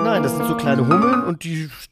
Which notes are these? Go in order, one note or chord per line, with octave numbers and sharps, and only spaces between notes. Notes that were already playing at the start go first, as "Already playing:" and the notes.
Already playing: E3 D6
A#3
A#3
A#2
C#4 D#6
D6
D#6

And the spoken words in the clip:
Nein, das sind so kleine Hummeln und die